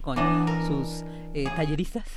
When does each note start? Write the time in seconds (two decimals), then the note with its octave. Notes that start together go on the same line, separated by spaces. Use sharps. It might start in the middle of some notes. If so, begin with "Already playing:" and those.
0.16 E3 B3 D4 D#5
0.47 A#4
1.45 G#4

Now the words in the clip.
con sus eh, talleristas?